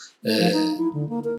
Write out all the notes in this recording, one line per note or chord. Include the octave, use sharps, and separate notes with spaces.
A3
F3
D#4
E4
D3
A#3
A#4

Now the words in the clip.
É,